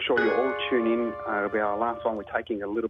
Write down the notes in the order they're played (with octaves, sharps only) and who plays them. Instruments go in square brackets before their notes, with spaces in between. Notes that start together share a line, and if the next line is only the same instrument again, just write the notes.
[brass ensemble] F4 D5 [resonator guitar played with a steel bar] G#4 [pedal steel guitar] C#6 F#6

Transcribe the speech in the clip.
sure you all tune in. Uh, it'll be our last one. We're taking a little